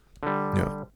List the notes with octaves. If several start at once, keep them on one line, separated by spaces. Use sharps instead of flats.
D3 G3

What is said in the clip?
Ja.